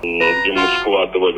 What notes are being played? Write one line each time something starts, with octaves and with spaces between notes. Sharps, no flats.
B4 A#5
F4 F#4 F5 C6